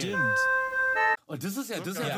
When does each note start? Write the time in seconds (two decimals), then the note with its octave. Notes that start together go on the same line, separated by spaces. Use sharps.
0.13 C5
0.71 C5
0.96 A4 D#5 E6